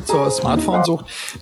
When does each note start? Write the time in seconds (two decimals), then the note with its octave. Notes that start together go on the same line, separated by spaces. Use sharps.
0.09 G#4 A#5
0.24 C5
0.44 D#2
0.57 D#4
0.72 C5 D#5 F5 F#5 C6 D6